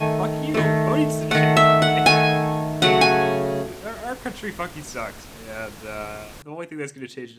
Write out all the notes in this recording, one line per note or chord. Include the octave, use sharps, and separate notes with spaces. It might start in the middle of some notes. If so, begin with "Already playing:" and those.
Already playing: D#3 A3 G#5
D#3 A3
D#3 A3 F#5
E5
F#5
D#3 A3 G#5
C#3 F#3 A3 F#5
G#5